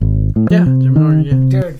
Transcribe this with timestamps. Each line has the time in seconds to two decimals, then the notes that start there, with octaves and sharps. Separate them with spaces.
0.01 G#1
0.36 A2
0.50 F3
0.66 C3
0.96 D#3
1.31 C3